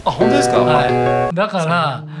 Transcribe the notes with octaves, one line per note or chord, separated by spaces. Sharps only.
B2 G4
B2
B2 G#4
C#5